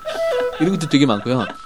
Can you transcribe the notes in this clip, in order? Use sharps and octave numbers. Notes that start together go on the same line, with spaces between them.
E5
B4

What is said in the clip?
이런 것도 되게 많고요.